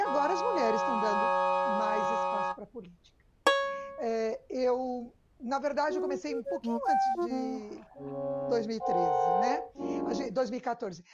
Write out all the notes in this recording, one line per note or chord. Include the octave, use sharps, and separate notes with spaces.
F#3 C#5 G#5 D#6
C#5
F#4
A#4
C#5
A#3
G5
F4
C4
C#3 C4 C#5
A4 A#4 C5 F#5 G5
F#2 G#3 A#3 C#4 D4 F4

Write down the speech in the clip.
agora as mulheres estão dando mais espaço para a política. É, eu, na verdade, eu comecei um pouquinho antes de 2013, né? Gente, 2014.